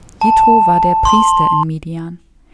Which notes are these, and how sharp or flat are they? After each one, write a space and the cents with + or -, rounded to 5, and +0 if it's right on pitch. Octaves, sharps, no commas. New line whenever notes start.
A5 +5
C6 +15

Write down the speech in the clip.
Jitro war der Priester in Midian.